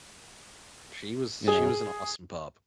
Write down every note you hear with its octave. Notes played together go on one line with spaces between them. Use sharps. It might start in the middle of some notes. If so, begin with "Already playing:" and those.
G#4